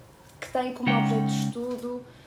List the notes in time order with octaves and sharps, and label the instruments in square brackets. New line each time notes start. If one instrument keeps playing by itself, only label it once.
[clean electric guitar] C#3 G#3 D#4 F#5 G5